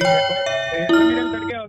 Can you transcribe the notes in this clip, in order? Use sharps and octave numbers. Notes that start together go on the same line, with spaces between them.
C#5 G5
E5
E4 F6